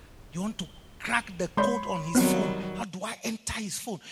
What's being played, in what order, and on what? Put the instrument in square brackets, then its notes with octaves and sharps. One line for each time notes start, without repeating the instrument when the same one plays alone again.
[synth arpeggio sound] G#3 G6 [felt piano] C#5 B5 C6
[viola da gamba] D#3 F#3 G3 [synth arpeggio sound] B3 C4 F#4